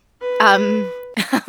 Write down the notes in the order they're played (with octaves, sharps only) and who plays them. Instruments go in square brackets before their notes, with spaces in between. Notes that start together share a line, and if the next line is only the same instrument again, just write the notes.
[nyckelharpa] B4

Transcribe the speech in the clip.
Um,